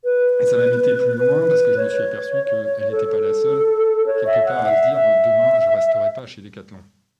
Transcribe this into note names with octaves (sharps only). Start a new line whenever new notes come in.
B4
B4
C#5
A4
C#5
E5
F#5
E5
E5